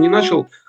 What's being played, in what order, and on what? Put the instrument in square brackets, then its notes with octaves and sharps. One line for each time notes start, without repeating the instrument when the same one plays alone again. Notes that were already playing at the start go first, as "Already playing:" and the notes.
Already playing: [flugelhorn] F#4